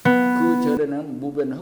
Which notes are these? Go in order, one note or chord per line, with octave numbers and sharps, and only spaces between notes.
B3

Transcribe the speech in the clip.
그 절에는